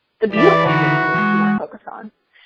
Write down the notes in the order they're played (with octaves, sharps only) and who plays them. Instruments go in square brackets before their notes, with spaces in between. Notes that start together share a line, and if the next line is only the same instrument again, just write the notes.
[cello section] E3 [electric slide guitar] G4 E5 [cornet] D5
[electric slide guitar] D3 D#4 [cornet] F#4
[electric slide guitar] E3 G#3